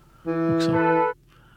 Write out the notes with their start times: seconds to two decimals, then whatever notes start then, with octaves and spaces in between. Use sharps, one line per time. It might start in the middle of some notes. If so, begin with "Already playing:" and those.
0.27 E3
0.73 A4 B4